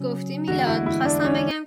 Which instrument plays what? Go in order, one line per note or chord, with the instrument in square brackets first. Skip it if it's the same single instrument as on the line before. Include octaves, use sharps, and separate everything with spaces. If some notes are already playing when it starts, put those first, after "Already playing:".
Already playing: [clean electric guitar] C#3 F#3 C#4
[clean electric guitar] E2 D3 G#3 [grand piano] F#4
[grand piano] E4
E4
D4
C#4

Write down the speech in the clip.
گفتی میلاد می‌خواستم بگم